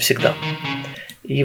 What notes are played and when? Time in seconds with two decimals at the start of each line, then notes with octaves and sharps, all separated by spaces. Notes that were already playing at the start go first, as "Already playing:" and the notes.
0.20 D#3
0.42 D#3
0.65 C#3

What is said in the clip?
всегда. И